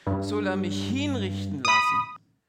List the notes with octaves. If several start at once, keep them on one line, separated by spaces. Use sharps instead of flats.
G2
B5 D#6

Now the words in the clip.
soll er mich hinrichten lassen.